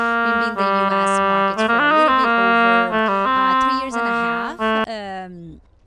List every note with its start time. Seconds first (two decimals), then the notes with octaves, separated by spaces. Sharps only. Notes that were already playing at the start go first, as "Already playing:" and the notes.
Already playing: A#3
0.57 G3
0.90 G3
1.57 A3
1.69 A#3
1.80 D4
1.91 D#4
2.08 C4
2.25 A#3
2.92 A3
3.08 G3
3.26 C4
3.92 A#3
4.60 A3